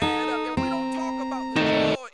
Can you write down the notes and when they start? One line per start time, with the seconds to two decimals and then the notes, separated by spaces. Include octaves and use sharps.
0.02 D#4 A4
0.57 C4 A#5
1.56 D#3 A3 D#4